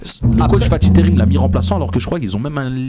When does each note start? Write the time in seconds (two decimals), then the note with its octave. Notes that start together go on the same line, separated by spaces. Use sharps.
0.23 D#1 B1 A2 A#3
0.82 F2 F#3 G#3